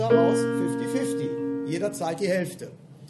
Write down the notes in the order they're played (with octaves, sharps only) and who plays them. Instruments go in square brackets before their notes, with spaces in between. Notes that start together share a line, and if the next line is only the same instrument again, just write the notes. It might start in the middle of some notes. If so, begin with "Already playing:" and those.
Already playing: [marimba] B2
[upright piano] A#3 [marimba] C#4
[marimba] C#4
C#4
C#4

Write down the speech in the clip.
da raus 50-50. Jeder zahlt die Hälfte.